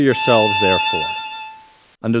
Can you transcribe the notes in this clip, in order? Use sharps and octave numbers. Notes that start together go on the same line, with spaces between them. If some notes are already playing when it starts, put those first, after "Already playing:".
A5 F6